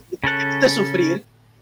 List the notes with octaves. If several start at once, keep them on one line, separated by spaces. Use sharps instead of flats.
C#3 C#4 A4 F#6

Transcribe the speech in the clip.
que te gusta sufrir,